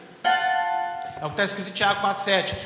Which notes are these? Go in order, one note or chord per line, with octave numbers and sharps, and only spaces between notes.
F4 F#5 A5